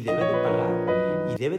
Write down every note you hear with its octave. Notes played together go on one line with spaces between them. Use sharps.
A#1 D#5
C#5
A#2 B4
A#1 A#4 C#5
F3
F#2 B4 D#5
D#3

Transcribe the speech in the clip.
debe de pagar y debe